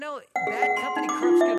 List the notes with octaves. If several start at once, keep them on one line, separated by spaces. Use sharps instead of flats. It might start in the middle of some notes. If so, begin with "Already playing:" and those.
F#5
G#4
F#5
C6
D#4
D6
F4
E5